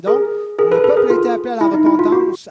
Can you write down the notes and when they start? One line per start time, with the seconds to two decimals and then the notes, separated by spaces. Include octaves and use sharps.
0.07 G#4 A#4
0.59 G#4 A#4
0.72 A4 B4
0.84 A4 B4
0.97 G#4 A#4
1.10 F4
1.61 E4
1.74 D#4
1.87 E4
1.99 F4
2.12 F#4